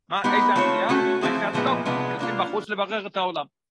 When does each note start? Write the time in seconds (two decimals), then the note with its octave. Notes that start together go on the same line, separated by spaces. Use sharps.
0.24 G#3 B3 D#4 G4
0.56 A3 C4 F4 A4 C#5
0.89 A3 C#4 F#4 A4
1.21 F3 A3 C4 E4 G#4
1.53 A#2 F3 G#3 B3 D#4
1.86 C3 F3 G#3 B3 D4
2.19 A#3 D4 F4